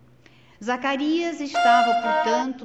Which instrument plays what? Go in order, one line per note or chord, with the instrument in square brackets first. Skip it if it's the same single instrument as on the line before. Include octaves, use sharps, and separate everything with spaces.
[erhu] F5
D#4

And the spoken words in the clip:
Zacarias estava, portanto,